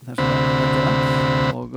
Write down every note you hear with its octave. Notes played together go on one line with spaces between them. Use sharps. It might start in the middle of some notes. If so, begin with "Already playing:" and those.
D2 C3 C4 B5